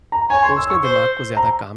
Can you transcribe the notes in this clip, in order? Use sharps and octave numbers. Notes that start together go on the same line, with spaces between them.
A#5
C#5 G#5
C6
E6
C#6
C5
A#5